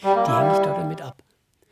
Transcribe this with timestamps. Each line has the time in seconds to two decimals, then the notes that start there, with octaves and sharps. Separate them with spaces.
0.04 G3
0.16 A#3
0.27 E4
0.39 G3